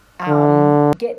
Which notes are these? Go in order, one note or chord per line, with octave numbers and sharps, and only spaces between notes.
D3